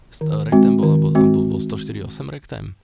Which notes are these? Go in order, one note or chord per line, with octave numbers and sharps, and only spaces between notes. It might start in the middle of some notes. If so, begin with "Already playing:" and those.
D#3
G#3 C4 F#4
D#3
G#3 C4 F#4